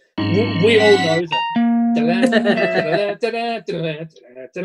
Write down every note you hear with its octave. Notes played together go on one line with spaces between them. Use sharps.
G#2 F#3 C4 C#4
F#5 B6
A#5
A#3
E5